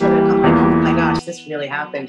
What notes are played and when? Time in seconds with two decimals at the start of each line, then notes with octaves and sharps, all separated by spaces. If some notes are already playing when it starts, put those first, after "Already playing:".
Already playing: E3 G3 A#3
0.44 E2 E3 A#3 F4